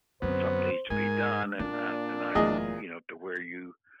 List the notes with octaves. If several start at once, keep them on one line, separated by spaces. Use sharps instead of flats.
F#2 D3 B3 C4 C5
G#2 G#3 A#4 G#5
A#2 A#3 D4
F#1 E2 A#2 A3 G#4 D#5